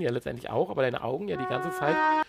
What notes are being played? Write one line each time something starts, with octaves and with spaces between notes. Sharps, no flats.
F#4
D#4